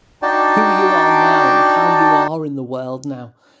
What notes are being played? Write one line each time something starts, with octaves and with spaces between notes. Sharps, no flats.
D4 D#4 F#4 D5 G5 A5